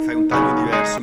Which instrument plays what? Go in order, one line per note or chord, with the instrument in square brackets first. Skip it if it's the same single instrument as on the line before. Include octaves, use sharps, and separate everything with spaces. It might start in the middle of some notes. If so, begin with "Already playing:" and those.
Already playing: [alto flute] D#4
[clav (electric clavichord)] C#3 F#3 B3
G#3 D#4 G#4